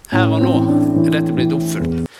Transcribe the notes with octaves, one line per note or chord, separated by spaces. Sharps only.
A2 C#4
C4
E3
D4
E3
E3
E2